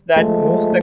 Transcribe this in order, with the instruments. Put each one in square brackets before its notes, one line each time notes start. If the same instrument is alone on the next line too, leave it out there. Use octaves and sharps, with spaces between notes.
[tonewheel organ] F3 G#3 A3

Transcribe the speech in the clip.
that moves the